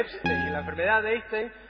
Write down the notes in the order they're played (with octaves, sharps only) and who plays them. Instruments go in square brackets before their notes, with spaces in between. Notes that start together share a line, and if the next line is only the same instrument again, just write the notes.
[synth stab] F2 G#5